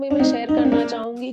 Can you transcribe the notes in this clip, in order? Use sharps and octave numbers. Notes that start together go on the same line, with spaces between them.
D4
C4 D#4
D#4
D4
C4
A#3 D4